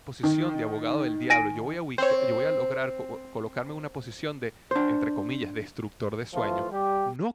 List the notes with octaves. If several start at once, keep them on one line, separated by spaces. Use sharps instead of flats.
D#3
G#5 A#6 D7
C4 C5 C#5
D4 C5
E3 F3 A3 F4
G3 G4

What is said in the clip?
posición de abogado del diablo. Yo voy a, yo voy a lograr colocarme en una posición de, entre comillas, destructor de sueño. No